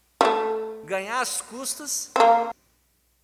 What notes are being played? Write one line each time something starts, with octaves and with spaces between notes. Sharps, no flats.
G3
A3
C4
A#3